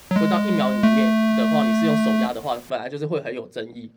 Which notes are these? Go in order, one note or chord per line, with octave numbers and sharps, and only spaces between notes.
F#3
G#3
A3